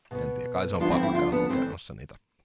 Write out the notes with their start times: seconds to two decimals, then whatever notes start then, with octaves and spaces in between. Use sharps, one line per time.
0.11 B2 B3
0.80 D2 D3 F3 B3 D4 F4
0.91 C4 E4
1.03 C4 E4
1.14 D4 F4
1.32 B3 D4
1.49 E3 A3 C4